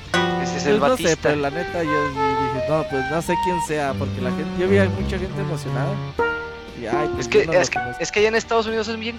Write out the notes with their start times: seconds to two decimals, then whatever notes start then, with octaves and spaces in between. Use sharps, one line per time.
0.14 F3 G3 B3 F#4
1.52 G4
1.86 C5
2.17 A4
2.55 D#5
2.90 G5
3.28 A#5
3.86 G2
4.21 F#3
4.66 G2
4.99 C#2
5.32 D3
5.66 C#3
6.19 A#4
6.93 F4
7.76 F#5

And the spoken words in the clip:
Ese es el pues Batista. No sé, pero la neta yo dije, no, pues no sé quién sea, porque la gente, yo vi a mucha gente emocionada. Y, ay, pues es, que, es, que, es que allá en Estados Unidos es bien